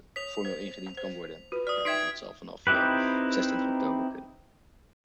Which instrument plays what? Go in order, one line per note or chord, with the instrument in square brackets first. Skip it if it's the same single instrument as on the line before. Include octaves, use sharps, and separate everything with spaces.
[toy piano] C#5 D#6 [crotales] B6 F7
[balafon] C5
C5
[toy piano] F4 B4 [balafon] F#4
[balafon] D5 [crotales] D#6 F6
[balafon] D#4 E5 G5 [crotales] G#6 B6 D7
[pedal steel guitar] C4 D#4 E4 G4 B4